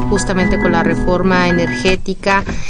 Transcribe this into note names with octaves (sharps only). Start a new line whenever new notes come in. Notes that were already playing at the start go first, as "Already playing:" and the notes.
Already playing: B2 B5
B3 G#6
G#3 B6
B2 G#6
B2
B3
B2 B6
G#6
B2
B6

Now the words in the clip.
justamente con la reforma energética